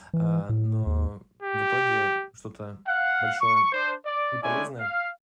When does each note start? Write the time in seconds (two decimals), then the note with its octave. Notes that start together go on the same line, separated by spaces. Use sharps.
0.14 E3
0.49 A2
0.87 D#2
1.42 G4
2.88 F5 F#5
3.41 C#6
3.72 D4 C5
4.06 D5
4.43 G#3 A3 C#4 E4 D5 G#5
4.80 F5